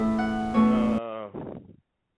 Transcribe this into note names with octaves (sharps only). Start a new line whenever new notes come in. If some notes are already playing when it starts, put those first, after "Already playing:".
Already playing: A2 C#3 E3 A3 E4 E5
F#5
E2 B2 A3 C#4 C#5